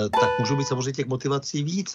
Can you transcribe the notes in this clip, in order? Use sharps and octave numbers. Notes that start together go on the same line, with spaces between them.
B4 A5